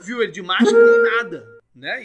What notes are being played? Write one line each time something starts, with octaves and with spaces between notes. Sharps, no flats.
A#3
G#4
A#4